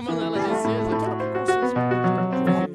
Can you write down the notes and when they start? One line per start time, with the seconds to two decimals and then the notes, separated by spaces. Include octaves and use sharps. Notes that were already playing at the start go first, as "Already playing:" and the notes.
0.09 E3
0.22 E3
0.35 G3
0.50 A3
0.64 A2
0.78 A3
0.92 A2
1.06 F#4
1.20 C5
1.35 F#4
1.48 F#4
1.62 B3
1.76 B2
1.91 F#4
2.04 F#3
2.18 F#3
2.32 C4
2.47 F#3